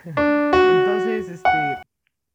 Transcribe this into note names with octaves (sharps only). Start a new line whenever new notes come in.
D4
F#4
F#5